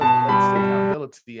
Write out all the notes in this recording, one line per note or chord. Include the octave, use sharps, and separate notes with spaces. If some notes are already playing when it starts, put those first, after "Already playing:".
B2 A5
G3 B5
G3